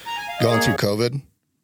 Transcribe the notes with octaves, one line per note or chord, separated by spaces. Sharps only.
A#5
G#5
F5
D#5
A#3 G#4 C#5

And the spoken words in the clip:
going through COVID,